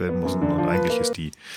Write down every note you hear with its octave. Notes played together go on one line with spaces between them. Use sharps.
B3
F#2
D3
F3
B4
A#3